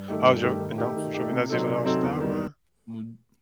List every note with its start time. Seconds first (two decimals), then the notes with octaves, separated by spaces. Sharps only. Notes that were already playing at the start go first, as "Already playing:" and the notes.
Already playing: G2
0.08 D#3 A3 D#4 G4
0.25 G2
0.43 D#3 A3 D#4 G4
0.60 D#3
0.78 A3 D#4 G4
0.96 D#3
1.14 A3 D#4 G4
1.31 C3
1.49 F#3 C4 D#4 A4
1.67 C3
1.85 F#3 C4 D#4 A4
2.03 E2
2.20 D#3 G3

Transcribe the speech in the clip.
Ah, o jo... não, o Giovinazzi já estava.